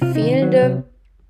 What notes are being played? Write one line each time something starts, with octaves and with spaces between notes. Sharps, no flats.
C3 F4
D#4
D#3
F#3
C3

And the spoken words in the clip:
fehlende